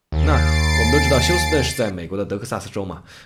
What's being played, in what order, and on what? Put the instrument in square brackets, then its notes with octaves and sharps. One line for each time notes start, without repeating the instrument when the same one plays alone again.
[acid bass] D#2 [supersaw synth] A6 C7 D7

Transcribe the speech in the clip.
那我们都知道休斯顿是在美国的德克萨斯州嘛，